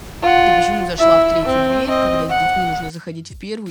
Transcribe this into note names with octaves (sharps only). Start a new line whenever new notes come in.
F4 F#5
E4 E5
C4
C4 D#5
F#5